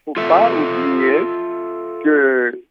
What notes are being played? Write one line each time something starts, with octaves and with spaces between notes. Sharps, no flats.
F4 A4 E5